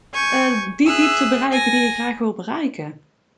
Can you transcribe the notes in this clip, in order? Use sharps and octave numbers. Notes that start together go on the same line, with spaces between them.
G#5 C#6 G6
G#4 E5 E6 F#6
G#5 A#6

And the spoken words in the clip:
uh, die diepte bereiken die je graag wil bereiken.